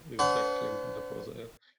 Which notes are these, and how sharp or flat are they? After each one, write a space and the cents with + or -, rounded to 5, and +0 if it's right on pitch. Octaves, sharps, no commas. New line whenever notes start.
D4 -45 C5 -45 F#5 +0